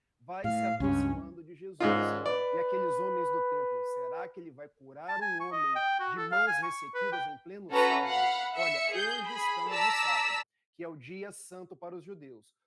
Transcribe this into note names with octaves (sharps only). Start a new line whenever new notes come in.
A2 F5
C#2 G2 C#4
G#2 D#3 G3 C#4 D#4 F4
B4 D5
A5
G#5
C#6
D#5
G5
F#4
A4
F5
G#5
C#6
B4
G5
C#4 F#4 A4 B4 A#5
F5 F#5 B5
E5 C#7
G#4 G6
G#4 B5
D5 A5 A#5 E6 B6